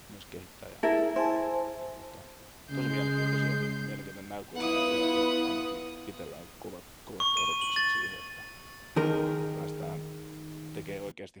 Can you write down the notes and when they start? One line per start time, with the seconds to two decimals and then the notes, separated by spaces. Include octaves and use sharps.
0.83 E4 G#4 A#4 A5
1.16 E4 C5 G#5 A5
2.70 C#3 G#3 G6 C7
4.55 B3 E4 F4 B4 F#5 D#6
7.20 C#6
7.37 D#7
7.61 F#7
7.76 A6
8.96 D#3 G#4 A#4